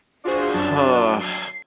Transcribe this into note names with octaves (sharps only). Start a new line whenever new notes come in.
D4 F4 F#4 G#4 C5
F#2 F#3 D4 A5
C7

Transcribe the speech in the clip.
Uh, all